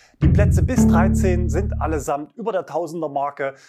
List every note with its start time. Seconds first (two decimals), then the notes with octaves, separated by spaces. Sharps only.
0.22 D1 C2 F2
0.77 D1 A3